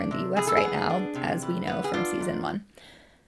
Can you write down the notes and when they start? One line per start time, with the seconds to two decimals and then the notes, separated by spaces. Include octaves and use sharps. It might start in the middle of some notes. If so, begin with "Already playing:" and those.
Already playing: D4
0.11 C3
0.36 E3 G#4
0.47 A4
0.57 G#4
0.63 B3
0.90 D4
1.15 C3
1.42 E3
1.67 B3
1.84 G#4
1.94 D4 F4
2.20 G#2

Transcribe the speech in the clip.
in the US right now as we know from season 1.